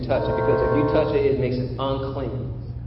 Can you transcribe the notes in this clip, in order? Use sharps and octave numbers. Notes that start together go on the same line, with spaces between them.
D#3 A3 D#4 A#4 C5